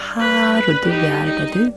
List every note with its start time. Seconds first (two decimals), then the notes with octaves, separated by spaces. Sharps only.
0.20 B4
0.54 B4
0.87 D#4 G4
1.23 D#4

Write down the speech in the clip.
här och du är där du